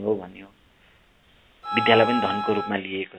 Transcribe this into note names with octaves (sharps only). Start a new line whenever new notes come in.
G#5 E6